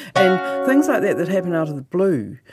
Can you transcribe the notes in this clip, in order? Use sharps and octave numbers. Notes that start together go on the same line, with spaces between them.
C#4 F#4 F5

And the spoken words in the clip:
And things like that that happen out of the blue.